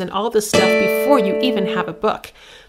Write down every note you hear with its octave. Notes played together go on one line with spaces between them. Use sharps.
A3 D5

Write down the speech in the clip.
and all this stuff before you even have a book